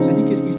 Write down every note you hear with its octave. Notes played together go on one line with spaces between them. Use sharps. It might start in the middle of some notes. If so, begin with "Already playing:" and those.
Already playing: C#3 F3 C4 D#4